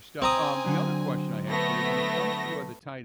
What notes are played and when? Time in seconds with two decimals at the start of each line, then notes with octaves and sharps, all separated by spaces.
0.22 C4 G#5 A#5 D#6
0.64 D3 F#3 D4
1.48 A3 B3 A#6